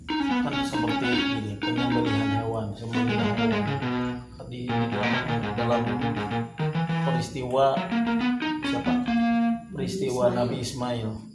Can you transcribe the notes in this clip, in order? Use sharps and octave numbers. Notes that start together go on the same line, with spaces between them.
D#4
C#4
B3
C#4
D#4
C#4
B3
D#4
C#4
D#4
C#4
D#4
C#4
B3
G#3
A#3
G#3
A#3
G#3
C#3
B2
A#2
G#2
A#2
B2
A#2
G#2
A#2
A#2
G#2
A#2
G#2
A#2
D#3
E3
E3
F#3
A#3
A#3
B3
D#4
C#4
B3
A#3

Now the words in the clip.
Kan seperti ini penyembelihan hewan sembelilah hewan. Di di dalam apa? Dalam peristiwa siapa? Peristiwa Nabi Ismail.